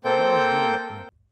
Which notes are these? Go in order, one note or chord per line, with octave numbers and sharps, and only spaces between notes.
A#3 C4 A4 C5 G5 G6